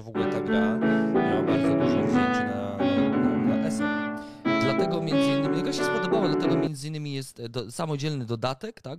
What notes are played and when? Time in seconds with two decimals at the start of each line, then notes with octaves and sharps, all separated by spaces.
0.15 D3 F#3 G3
0.48 A3
0.81 C#3 E3 A3
1.14 E3 G3 B3
1.31 D3 F#3
1.47 C#3 E3 C#4
1.64 C#3 E3
1.80 B2 D3 C#4
1.97 A2 C#3
2.13 A2 B3
2.79 G2 B2 C#4
2.96 A2 C#3
3.13 B2 D3
3.24 A2
3.35 A2
3.46 A2 C#4
3.79 D4
4.45 A2 C#3 E4
4.78 E3 G3
5.11 C#4
5.44 D3 F#3
5.78 D3 F#3 D4
6.11 E3 G3
6.22 D3 F#3
6.34 D3 F#3
6.44 C#3 E3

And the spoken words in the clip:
w ogóle ta gra miała bardzo dużo wzięcie na, na, na, na SN. Dlatego między innymi, gra się spodobała, dlatego między innymi jest e, do, samodzielny dodatek, tak,